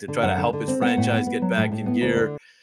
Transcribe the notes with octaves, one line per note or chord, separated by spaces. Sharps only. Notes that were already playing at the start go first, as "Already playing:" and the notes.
D3
F#2 F#5
D3
D3
C4
B3 F#5
A2
B3
B3
F#3
A2
A2
B3
D2
D3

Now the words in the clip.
to try to help his franchise get back in gear.